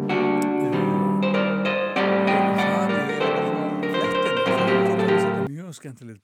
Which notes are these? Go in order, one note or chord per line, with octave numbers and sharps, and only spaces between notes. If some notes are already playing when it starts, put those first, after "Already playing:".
Already playing: D2 D3 G3 A#3
D4 F#4
G2 D#3 G3 C4
C5
A#4 D5
C5 D#5
A2 G3 C4 D5 F#5
D#5 G5
D5 F#5
A#4 D5
A#4
F#2 D3 A3 C4 A4 C5
A#4
C5
A#4
C5
A#4
C5
A2 F#3 C4 A#4
C5
G4 A#4
A4
G4 A#4